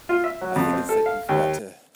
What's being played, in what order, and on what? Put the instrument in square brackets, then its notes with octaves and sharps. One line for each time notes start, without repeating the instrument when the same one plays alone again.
[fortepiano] F4
E5
F#3
F2
C4
A4
F5
D#2